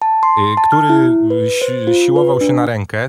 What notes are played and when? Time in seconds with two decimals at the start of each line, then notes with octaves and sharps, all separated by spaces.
0.02 A5
0.23 C6
0.57 A5
0.72 F6
0.90 E4
1.30 B4
1.62 C5
1.87 F4
2.16 B4
2.41 D4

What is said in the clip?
który y, si siłował się na rękę